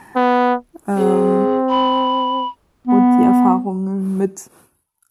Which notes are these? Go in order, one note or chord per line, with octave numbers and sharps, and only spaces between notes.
B3
C4 G#4
B5
B3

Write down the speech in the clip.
ähm, und die Erfahrungen mit